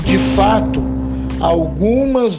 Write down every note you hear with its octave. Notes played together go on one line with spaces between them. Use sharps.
C2 A#2 C4